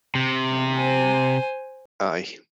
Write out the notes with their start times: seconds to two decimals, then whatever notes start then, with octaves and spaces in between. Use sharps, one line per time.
0.15 C3
0.76 C5 G#5